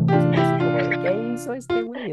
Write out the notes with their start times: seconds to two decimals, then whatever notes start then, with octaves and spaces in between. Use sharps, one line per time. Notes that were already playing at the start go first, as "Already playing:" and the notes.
Already playing: C3 E3 A3
0.08 G4
0.13 D4 F4
0.37 E4 G4
0.60 D4 F4
1.70 F4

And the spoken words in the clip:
Entonces, así como de, ¿qué hizo este güey?